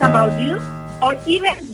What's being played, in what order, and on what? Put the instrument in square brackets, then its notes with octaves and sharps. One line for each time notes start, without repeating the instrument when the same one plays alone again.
[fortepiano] D#2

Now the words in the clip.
about you, or even